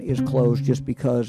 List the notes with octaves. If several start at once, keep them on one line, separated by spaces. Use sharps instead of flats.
C3
C4
C#3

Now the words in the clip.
is closed just because